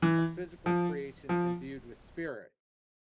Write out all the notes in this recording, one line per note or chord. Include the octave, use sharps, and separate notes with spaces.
E3
F3
F3